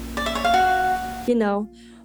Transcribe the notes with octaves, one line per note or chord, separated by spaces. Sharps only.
D5
E5
C#5
F5
F#4